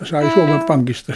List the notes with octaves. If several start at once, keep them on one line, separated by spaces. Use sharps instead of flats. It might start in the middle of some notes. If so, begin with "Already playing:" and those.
E4